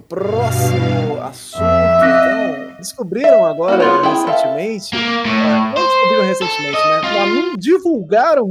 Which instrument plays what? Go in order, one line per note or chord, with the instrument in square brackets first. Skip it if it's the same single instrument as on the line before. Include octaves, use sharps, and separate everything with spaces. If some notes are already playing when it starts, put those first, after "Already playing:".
[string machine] G2 B2 F5
[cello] F2 [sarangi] E5
[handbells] C4 A#6 [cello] D#5
[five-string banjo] E5
A#3 E4 F#4
B3 F4 C#5
E4 G#4 G5
A4 E5 F5
[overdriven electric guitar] A#3
A2
C5
A4
D#5
F4